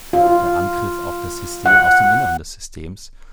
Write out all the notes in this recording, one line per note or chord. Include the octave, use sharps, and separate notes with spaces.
F4
F#5